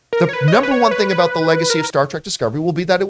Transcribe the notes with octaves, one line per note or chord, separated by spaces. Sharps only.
A#4
C#5
B4
D#5
C#5
B4
C#5
B4
B4
A#4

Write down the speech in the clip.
the number one thing about the legacy of Star Trek Discovery will be that it